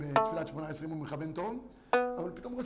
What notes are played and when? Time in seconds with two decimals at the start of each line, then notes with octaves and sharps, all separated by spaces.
0.16 A3
1.93 B3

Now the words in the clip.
בתפילת שמונה עשרה אם הוא מכוון טוב, אבל פתאום רואה